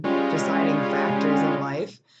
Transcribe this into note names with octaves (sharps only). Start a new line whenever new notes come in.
G3 G#3 C#4 F4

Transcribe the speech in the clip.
deciding factors in life,